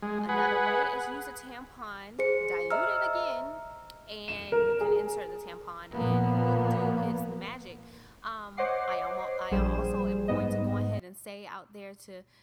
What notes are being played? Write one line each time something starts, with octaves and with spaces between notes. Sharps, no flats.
G#3
G#4 B4 F#5
G#4 C5 C#7
D#5 E5 A#5 E6 F6
E7
A#4
G#4
A#2 F3 A#3 B3
C5 C#5 D#5 F#5 D6 C7
A#1 G3 G#4 C5 E7
G#2 B3 D#5